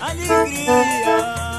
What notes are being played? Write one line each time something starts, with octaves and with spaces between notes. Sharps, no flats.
E4 A4
B3 A5
E4 A4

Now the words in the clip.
Alegria!